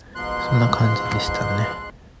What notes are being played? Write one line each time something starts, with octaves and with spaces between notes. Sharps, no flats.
G#2 B2 F3 C6 F#6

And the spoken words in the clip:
そんな感じでしたね。